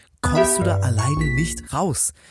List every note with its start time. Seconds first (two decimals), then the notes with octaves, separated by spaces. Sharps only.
0.23 B3
0.35 G4 E5 B5
0.61 G2
0.99 C#6
1.17 A#1 B6